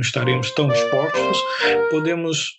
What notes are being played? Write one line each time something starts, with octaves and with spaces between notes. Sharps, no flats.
G2 F3 A#3 C5
A#2 A#3 D5
C3 G3 A#3 C5
G2 D3 A#3 A#4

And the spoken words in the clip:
estaremos tão expostos, podemos